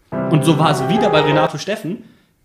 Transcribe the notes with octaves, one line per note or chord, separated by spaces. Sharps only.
C3 E3 G3
F#4
G4
G#4
A#4
C5